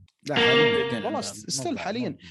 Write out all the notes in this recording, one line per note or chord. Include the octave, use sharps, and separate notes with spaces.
A#3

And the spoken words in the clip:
لا حاليا. بعيدين. والله. still حاليا.